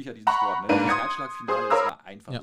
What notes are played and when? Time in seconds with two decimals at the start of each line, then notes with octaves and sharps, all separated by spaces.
0.27 F#5 A#5 B5 C#6
0.69 G#2 A#3 D4 B4 D#7
0.88 C6 D#6 G#6 C#7
1.48 G#4 C5 D#6
1.70 A#4 C#5 F5 B5 D#6 E6